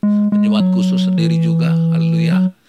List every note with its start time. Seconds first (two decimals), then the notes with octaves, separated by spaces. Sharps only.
0.03 G#3
0.32 G#3
0.60 F#3
1.18 E3
2.32 F#3